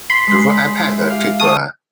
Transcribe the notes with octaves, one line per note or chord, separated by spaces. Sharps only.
B5 C6
G#3
E4
G4 F5
G#4 A5 C#6 D#6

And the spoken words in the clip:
比如说 iPad 这个